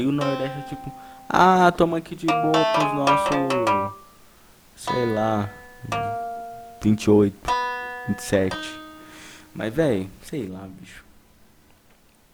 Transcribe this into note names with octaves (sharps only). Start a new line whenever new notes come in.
C4
A#3
A3
G3
G#3
G3
F#3
F3
F#3
G3
B3
A#3
B3
D#4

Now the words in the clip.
E o Nordeste é tipo, ah, toma aqui de boa com os nossos, sei lá, 28, 27. Mas, velho, sei lá, bicho.